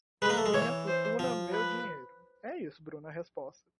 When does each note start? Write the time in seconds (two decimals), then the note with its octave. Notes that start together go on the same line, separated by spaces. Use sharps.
0.22 G#3 B4
0.30 A#3
0.37 A3
0.46 G#3
0.54 E3 C#5
0.87 C5
1.19 F3
1.51 B4